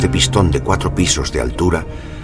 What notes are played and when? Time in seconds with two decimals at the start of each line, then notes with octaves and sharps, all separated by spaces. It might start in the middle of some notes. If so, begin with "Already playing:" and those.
Already playing: C3
0.29 C3
0.65 C#3